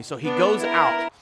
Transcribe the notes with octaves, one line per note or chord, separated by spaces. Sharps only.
B3 D4
E4 A#4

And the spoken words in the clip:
So he goes out